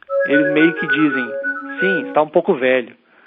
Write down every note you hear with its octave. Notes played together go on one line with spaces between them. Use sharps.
C#5 E6
G#6
C#5
F#6
F#4 G#6
A#4 F#6
G#4 G#6
F#6
G#4
E6
G#4 F#6
C#5
C#4 F#6
E6
C#4
G#6
B4 F#6
C#4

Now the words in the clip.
eles meio que dizem: sim, está um pouco velho.